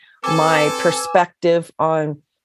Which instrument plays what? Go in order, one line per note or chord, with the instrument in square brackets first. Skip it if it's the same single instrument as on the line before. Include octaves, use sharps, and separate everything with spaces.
[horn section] C4 A4 [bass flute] B4 [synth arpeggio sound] G#5 E6 [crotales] D6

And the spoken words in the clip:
my perspective on